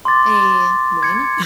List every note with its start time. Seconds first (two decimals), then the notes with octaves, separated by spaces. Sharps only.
0.05 C6 D6 A6
1.03 G#6 C#7